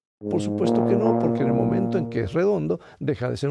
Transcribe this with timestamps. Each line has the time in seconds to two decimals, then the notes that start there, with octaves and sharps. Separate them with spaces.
0.22 G#2
0.61 A#2
1.00 A#2
1.40 A#2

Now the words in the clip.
Por supuesto que no, porque en el momento en que es redondo deja de ser